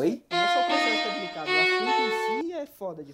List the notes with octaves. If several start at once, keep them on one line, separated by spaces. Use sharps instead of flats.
F4
D#4
F#4
A4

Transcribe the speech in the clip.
Oi? Não é só o processo que é delicado, o assunto em si é foda de